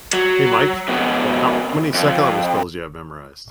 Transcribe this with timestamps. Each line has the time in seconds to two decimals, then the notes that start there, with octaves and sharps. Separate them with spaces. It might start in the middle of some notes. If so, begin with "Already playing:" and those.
0.13 F#3
0.88 F2 B2
1.94 F2